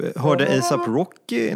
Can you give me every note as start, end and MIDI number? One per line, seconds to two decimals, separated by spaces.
0.21 0.37 53
0.38 0.55 55
0.58 0.70 65
0.73 0.85 65